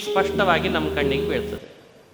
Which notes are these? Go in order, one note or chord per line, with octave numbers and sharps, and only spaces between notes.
G#4
D#2 G4
D#3 F#3 A#3
D#2
D#3 F#3 A#3
D#2 G4
D#3 F#3 A#3 G#4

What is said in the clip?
ಸ್ಪಷ್ಟವಾಗಿ ನಮ್ಮ ಕಣ್ಣಿಗೆ ಬೀಳ್ತದೆ.